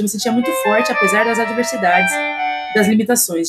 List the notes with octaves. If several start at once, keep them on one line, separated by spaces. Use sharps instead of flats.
F#5
C5
A5
D#5
D5
A#5
E5
G5
D4
F#5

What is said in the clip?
Eu me sentia muito forte, apesar das adversidades, das limitações.